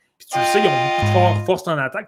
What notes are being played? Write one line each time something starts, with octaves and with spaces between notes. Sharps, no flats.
F4 D#5 G5
G#2